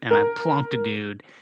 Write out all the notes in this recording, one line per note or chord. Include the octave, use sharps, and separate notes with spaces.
A#4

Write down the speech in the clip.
and I plunked a dude,